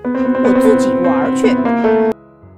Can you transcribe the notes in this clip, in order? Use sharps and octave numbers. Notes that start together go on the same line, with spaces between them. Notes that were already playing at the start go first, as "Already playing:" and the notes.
B3
C4
B3
C4
B3
C4
B3
C4
C4
B3
A#3
A3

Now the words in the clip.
我自己玩去。